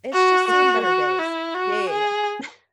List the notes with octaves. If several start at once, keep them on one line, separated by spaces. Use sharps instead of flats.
F#4
F#4
F#4
E4
F#4
G#4